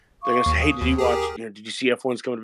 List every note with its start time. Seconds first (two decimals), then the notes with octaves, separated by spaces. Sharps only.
0.22 F5 C#6 D6
0.46 D#2
0.58 D#6
0.81 D#2
0.98 G4 G#4 A#4 G5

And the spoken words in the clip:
they're gonna say hey did you watch you know did you see f1's coming to